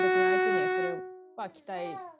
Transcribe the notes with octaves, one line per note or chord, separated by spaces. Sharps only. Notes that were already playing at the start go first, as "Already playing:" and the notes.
Already playing: F#4